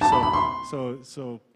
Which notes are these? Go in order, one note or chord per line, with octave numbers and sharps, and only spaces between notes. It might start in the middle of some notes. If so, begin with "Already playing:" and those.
A5
B5
B5
C6